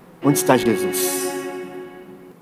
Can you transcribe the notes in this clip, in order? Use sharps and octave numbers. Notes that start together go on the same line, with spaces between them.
C#4 F#4